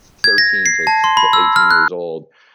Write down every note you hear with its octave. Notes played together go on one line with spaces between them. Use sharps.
G#6
A#6
C7
A5
C6
B5
E6
F6
F#6